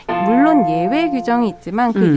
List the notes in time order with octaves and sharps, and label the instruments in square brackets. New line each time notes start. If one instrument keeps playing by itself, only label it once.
[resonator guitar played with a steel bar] F3 E4 F4 A4